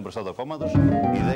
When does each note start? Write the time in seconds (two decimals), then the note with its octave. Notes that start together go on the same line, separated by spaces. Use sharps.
0.61 D4 D#5
0.75 C2 G#2 D3 C#4 D4 E4
0.88 G3 G#3 D5 F5
1.03 B2 G5
1.17 F1 C2 F2